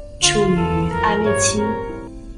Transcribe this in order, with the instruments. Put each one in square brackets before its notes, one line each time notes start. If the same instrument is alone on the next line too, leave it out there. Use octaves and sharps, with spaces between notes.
[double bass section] D2 D3 [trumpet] F4
[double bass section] E2 E3 [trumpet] A4
[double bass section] F2 F3 [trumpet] A#4
[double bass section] G2 G3 [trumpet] C#5
[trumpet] A#4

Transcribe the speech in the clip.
处于暧昧期。